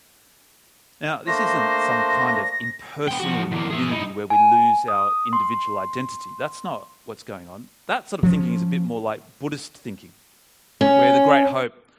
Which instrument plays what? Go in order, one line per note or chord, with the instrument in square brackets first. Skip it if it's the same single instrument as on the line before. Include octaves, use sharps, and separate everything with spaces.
[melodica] A3 A#3 D4 [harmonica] C5 [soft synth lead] A#6
[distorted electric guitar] B3 G5
F2 F#4
E2 A#3
G#4 E5
D#4 E4
[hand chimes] G#5
D#6
C6
[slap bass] F3 C#4
[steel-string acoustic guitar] C#4